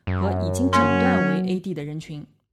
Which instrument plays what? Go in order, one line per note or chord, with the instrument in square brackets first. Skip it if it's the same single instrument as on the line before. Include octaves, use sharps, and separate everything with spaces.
[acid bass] F#2
[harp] F#3 [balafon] A#3 C6 [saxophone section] C#4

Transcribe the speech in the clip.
和已经诊断为 AD 的人群，